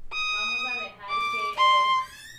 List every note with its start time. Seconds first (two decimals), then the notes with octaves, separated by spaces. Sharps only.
0.13 D#6
1.09 D6
1.57 C6